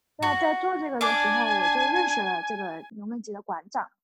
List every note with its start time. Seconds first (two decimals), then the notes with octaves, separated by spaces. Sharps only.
0.23 F#4
1.01 D4 G#5 D6